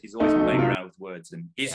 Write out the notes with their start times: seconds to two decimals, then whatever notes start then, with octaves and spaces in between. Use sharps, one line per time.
0.20 A3 D#4
0.36 F#3
0.41 D#4
0.52 C3
0.59 F4